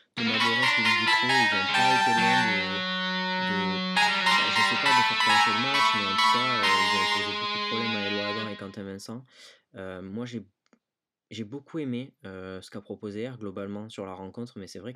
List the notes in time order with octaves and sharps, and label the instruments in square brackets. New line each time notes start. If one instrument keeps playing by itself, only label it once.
[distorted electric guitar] A#3
B3
C4
[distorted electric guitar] C#4 [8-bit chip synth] B5 C#6
[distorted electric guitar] D4 [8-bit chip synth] A#5 C6
[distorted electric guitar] F4 [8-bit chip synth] A#5 C6
[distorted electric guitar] E4 [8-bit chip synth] A5 B5
[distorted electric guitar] D#4 [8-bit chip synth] G#5 A#5
[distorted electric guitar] C#4
G#3
[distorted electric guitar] G3 [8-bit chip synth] G5 A5
[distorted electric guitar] F#3
[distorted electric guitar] G#3 [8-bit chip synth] G#5 A#5
[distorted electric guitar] G3
F#3
[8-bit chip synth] A#5 C6
[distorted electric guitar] G3
[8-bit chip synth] A#5 C6
[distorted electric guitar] G#3
[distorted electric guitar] A3 [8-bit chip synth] A5 B5
[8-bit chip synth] B5
G#5 A#5
B5 C#6
B5 C#6
[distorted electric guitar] G#3 [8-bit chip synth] A#5 C6